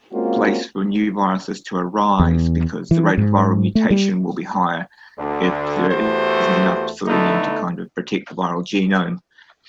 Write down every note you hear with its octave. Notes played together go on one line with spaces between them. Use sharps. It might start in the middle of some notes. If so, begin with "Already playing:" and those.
G#3 A#3 C4 C#4 F4 F#4
E2
E3
G#2
A3
G3
D2 D3
E2 A3 F#4 G4 C5
D3 A3 B3 D#4 E4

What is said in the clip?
place for new viruses to arise because the rate of viral mutation will be higher if there isn't enough selenium to kind of protect the viral genome